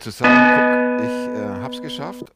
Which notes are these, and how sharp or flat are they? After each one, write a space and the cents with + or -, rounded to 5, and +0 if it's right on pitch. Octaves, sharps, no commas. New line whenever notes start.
B3 +0 D#5 +0 G#5 +40